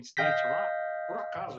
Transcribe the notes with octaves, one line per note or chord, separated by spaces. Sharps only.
D#5 F5 G5 G6 A#6 B6